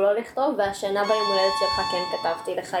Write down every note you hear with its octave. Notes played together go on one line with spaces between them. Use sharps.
A5 C#6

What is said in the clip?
לא לכתוב, והשנה ביום הולדת שלך כן כתבתי לך